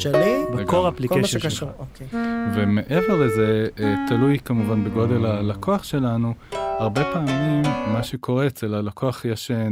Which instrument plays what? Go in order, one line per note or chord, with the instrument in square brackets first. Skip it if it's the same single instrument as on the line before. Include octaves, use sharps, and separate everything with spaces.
[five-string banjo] F#4 D#5
[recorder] A#3
A4
C#4
[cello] G#3 A#3
G2
[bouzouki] G3 E5
C#4 F#4
F3 A4 E5
B3 C#4 D4